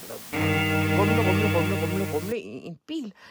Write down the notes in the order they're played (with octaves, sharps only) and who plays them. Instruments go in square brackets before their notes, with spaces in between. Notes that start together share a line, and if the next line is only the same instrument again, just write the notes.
[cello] G2 D#3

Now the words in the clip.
rumle, rumle, rumle, rumle, rumle i en bil.